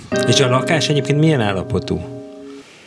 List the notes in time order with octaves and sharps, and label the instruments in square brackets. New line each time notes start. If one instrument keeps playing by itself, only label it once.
[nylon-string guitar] B2 [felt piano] G3 [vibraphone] C#4 G#4 [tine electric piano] D#5 G6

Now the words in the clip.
És a lakás egyébként milyen állapotú?